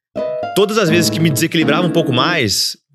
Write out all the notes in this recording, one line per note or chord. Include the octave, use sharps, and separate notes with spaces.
B4 D#5 E5
F5
D#2 A2 G#3 E4 B4 D#5
D#3 E3 A3 A#3 C#4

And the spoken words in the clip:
todas as vezes que me desequilibrava um pouco mais,